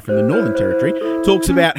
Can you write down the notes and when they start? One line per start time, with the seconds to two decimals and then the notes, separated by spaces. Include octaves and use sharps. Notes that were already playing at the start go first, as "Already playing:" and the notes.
0.09 G4 C5
0.32 E4 B4 C#5
0.55 C5
0.71 C5
1.01 E4 A4
1.48 C#4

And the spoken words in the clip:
from the Northern Territory, talks about